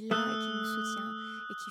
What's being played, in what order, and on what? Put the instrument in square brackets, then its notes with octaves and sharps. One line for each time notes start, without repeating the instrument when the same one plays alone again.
[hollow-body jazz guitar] A3 [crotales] D#6 E6 F#6